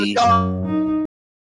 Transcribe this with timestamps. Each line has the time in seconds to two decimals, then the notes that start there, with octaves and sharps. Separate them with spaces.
0.22 F#2
0.66 D#4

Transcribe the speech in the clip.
If y'all,